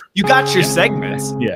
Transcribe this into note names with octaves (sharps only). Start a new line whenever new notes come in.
C#3 G#4
G#3 C4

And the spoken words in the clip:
You got your segments, yeah.